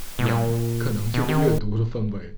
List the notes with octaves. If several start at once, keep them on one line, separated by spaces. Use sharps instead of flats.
B2
A#2
B2
D#3